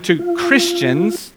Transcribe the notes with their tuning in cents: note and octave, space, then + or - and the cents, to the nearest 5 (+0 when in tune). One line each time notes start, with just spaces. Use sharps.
F4 -15